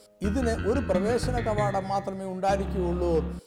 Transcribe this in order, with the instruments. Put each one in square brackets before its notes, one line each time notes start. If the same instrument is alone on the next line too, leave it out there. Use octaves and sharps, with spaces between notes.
[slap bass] D#2
D#2
F2
E2
G3
G#2
G1
A#2
C3
[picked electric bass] C#2 F3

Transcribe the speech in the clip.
ഇതിന് ഒരു പ്രവേശന കവാടം മാത്രമേ ഉണ്ടായിരിക്കുകയുള്ളൂ.